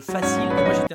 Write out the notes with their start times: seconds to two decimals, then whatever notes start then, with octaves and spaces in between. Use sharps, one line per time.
0.08 F#3
0.22 G#2 C#4 C#5
0.38 A#1
0.50 A#1 B4
0.57 C#5
0.66 B3 D#4 D#5